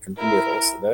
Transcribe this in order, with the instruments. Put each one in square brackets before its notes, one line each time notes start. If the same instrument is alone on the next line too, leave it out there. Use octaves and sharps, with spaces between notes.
[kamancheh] E4 [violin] A#4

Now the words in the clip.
компилировался, да,